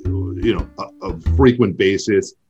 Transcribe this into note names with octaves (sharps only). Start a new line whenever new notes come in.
F#2
B3
D4
F4
E2